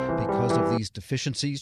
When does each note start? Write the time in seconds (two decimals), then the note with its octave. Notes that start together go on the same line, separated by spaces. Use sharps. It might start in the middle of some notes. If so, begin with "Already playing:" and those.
Already playing: C2 C5
0.09 E3
0.29 G3
0.50 E3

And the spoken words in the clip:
because of these deficiencies.